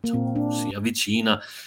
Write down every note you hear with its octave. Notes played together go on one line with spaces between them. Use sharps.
A#3
A#2 C4
D4